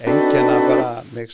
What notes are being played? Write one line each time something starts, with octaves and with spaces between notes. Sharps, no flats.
C4 D4 D#4 F#4 A4 B4